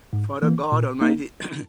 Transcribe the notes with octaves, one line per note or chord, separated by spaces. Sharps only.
G#2
E3 A#3
A#2
A#3 D#4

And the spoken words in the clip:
Father God Almighty,